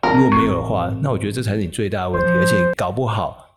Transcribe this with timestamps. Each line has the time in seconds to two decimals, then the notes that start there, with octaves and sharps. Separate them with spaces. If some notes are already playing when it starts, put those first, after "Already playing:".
0.03 C3 C4 D4 A#4
0.32 A1 C4 C#6
2.14 A#1 F3 C5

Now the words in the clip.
如果没有的话，那我觉得这才是你最大的问题，而且搞不好。